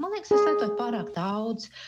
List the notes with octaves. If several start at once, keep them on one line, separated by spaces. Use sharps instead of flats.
G#4